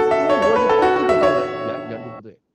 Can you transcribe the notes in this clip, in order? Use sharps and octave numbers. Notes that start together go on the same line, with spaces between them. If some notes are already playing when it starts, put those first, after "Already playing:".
Already playing: F#4 A4
E5
C#5
C#5
B4
A4
F#4
F#4
E5
C#5